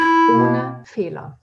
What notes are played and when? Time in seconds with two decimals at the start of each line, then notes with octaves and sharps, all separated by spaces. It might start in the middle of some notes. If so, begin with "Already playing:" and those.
Already playing: E4
0.29 B2 A#3